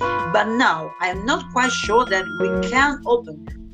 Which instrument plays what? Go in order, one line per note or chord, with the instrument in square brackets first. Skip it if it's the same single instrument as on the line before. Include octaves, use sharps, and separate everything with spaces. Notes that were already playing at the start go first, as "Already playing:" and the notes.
[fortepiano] F4 B4 [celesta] B5 C#6
[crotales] F6
[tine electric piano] F#3 [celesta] A#4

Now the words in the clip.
but now i'm not quite sure that we can open